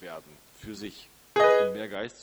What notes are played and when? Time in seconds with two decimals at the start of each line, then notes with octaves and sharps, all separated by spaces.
1.36 G#4
1.40 D#5
1.43 B4